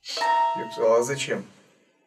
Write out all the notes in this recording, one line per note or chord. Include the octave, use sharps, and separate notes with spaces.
E5 A#5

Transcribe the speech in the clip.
Я сказал, а зачем?